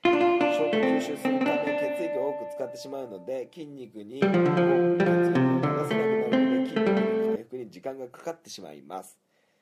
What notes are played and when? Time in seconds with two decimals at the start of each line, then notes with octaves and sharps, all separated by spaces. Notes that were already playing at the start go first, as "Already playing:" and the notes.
0.05 F4
0.13 D4
0.21 F4
0.41 D4
0.73 A3
0.83 C4
1.25 C4
1.41 C4
1.46 D4
1.67 D4
4.22 G3
4.34 F3
4.46 D3
4.57 F3
5.00 G3
5.06 F3
5.35 C3
5.63 D3
5.91 A3
6.33 C4
6.76 A3
6.87 G3
6.97 A3